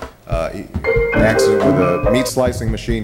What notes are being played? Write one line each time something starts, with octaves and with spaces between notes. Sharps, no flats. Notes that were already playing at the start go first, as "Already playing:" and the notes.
A#4 C5 C7
F1 A2 D4 F#6 G6 D#7
G4 A#4 C5
G1 C#2 C4 C#5 E5
D6 D#7
B4 C5 D#5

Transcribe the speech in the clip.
Uh, he, accident with a meat slicing machine.